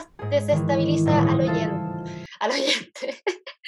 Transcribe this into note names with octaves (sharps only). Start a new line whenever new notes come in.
G#2 G#4
D#3 E3
G1 C#2 A2
D#4 G#4
F4 A4 C5 E5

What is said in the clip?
desestabiliza al oyente, al oyente,